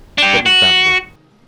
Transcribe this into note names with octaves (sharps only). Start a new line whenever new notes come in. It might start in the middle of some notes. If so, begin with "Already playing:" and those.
D4 G4
F#4